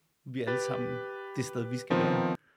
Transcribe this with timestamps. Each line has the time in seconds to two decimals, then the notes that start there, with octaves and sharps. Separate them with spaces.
0.47 G4 B4 A6
1.90 D#3 F3 B3 C4 D#4